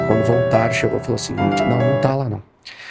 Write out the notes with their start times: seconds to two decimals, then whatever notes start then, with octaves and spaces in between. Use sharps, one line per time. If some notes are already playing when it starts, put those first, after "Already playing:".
Already playing: E2 C3 G3 E5
0.11 C#5
0.32 C#5
0.53 E5
1.38 G1 G2 E3 G3 F5
1.52 F5
1.59 E5
1.80 C#5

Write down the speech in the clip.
Quando voltaram, chegou e falou o seguinte: não, não tá lá não.